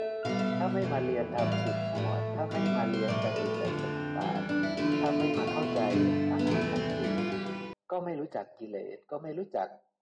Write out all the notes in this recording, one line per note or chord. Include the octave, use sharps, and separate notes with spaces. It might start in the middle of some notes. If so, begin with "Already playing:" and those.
Already playing: A3 E5
B2 G3 F5
E5
F2 E3 A3
A2 E3 G3 D5
F5
E5
A2 F3 A3
B2 G3 F5
E5
C5
A2 F3 A3 D5
B4
A4
G4
F4
F2 D3 F3
C4
F2 E3 G3 C4
D4
D4
E4
E2 D3 A3 E4
F4
E4
F4
E2 B2 A3 G4
F4
E4
F4
G2 D3 F3 A3 E4
B3
E2 C3 F3 A3 C4
C4
C4
D4
F2 E3 G3 E4
F4
G4
B4